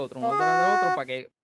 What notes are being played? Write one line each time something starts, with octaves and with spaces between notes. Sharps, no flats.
A#3
G#4
F#4